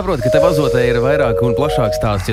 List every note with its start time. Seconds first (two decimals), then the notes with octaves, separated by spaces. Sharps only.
0.21 D#5
0.33 C#5
0.45 A#4
0.56 C#5
0.66 A#4
0.87 A#4
1.08 C#5
1.29 A#4
1.66 F#5
1.71 D#5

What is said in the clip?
saprotu, ka tev azotē ir vairāk un plašāks stāsts.